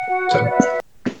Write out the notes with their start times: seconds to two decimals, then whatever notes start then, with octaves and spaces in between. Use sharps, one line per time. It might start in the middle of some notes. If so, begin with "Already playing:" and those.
Already playing: F#5
0.09 F#4
0.29 B4
0.43 D5
0.49 B4 E5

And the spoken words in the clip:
So.